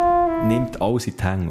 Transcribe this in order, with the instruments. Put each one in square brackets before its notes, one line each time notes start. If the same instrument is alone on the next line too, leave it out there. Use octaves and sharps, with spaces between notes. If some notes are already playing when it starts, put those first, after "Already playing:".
Already playing: [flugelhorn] F4
E4